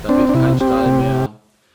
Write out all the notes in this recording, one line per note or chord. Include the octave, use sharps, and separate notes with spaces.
C4 D4
D4
C3 E4
C4 G4
C3